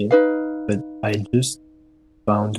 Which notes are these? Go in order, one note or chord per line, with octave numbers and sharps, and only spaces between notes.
D#4 B4 F5